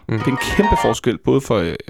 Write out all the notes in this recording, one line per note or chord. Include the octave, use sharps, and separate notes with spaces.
A#3 B3
G#5 A#5
B4 C#5 F#5
A3 G4 A#5
F4 D5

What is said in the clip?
Mm. Det er en kæmpe forskel, både for øh,